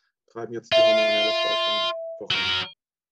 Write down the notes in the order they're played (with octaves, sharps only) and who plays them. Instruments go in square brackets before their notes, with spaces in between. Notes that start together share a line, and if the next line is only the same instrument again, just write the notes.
[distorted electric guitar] F4 [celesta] E5
[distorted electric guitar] F#3 A#4